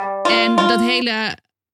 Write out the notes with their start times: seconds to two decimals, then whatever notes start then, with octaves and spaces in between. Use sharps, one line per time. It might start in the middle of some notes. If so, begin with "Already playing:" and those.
Already playing: G3
0.25 F4
0.58 F4